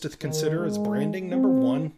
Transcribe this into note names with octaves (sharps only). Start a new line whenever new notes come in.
D#3
G#3
C4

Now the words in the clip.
to consider is branding. Number one